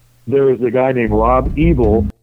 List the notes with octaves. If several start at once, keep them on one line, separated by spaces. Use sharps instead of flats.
A1
D3 D#3
A#1
F2 G#3